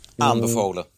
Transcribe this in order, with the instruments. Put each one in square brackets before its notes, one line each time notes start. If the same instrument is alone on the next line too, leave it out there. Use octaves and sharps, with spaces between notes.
[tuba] A#2